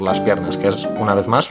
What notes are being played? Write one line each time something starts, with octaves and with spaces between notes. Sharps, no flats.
G2 D3 G3 D4 G5
D#3 F#3 A#3 D4
A2 G3 C4 D#4 D#5
F#5
D#5
F#3 C4